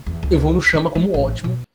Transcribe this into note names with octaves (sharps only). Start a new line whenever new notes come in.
E2
C#2
D3
G#3
A1
B2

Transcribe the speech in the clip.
eu vou no Chama como ótimo.